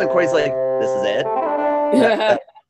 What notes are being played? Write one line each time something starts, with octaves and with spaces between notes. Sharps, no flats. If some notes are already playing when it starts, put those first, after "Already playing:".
Already playing: C3
C3
A3
C4
E4
D4
D4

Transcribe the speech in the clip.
And Corey's like, this is it. That-